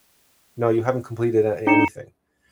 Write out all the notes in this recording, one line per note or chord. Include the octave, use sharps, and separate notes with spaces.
D4 D#4 G5 A#5 C#7 E7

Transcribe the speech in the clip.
No, you haven't completed anything.